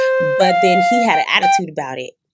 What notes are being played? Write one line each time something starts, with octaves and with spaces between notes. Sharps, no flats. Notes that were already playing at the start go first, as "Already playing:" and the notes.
Already playing: C5
G5
F5
G5
G5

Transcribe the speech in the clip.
but then he had an attitude about it